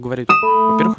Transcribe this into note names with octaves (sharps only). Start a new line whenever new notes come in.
D#6 E7
A3 B5